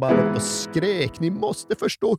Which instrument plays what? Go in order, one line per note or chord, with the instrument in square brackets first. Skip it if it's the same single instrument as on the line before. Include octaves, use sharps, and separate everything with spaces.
[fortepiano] G#2 E3 G#3 B3 E4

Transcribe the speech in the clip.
bara runt och skrek. Ni måste förstå